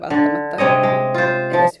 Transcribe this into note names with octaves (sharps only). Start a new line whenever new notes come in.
D3
C3 G#3 C#5 D#5
G#3
F4 C5
F3